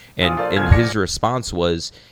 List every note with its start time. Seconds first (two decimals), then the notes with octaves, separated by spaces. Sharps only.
0.21 A#1 F4 D#6
0.37 F4 A4 A#4 C5 D5
0.56 C#2 B2 F3 G#5 F6 G#6
0.70 D5 D6 F6 A#6 C#7